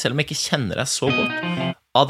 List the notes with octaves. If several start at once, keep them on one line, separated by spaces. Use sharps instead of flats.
B2 D#5
D#4
F3
C3 F3